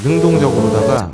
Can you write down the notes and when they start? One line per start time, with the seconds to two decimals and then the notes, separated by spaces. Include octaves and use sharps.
0.09 E3 G#4
0.17 A#4
0.21 A4
0.33 G2 B4
0.46 B4
0.57 A3 C5
0.82 C#5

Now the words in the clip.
능동적으로다가.